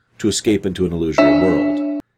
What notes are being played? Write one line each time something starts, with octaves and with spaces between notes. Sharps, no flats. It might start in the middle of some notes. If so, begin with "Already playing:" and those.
C#4 D4 E5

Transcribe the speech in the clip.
to escape into an illusory world.